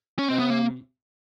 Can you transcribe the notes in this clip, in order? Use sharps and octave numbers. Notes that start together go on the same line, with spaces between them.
C#4
C4
B3
A#3